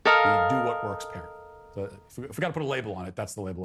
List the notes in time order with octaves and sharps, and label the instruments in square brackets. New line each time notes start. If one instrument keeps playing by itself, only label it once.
[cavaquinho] A4 A#4 D#5 F5